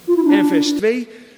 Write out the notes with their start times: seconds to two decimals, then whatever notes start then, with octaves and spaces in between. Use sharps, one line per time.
0.08 F4
0.17 E4
0.25 D4